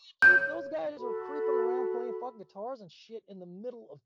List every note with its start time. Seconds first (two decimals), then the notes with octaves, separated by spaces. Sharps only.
0.22 C#5 G6
0.98 F#4 A4 B5